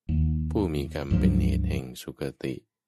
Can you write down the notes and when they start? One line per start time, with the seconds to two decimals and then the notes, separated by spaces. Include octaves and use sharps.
0.09 D#2
1.11 C#2 G2 F3 F#3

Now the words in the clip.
ผู้มีกรรมเป็นเหตุแห่งสุคติ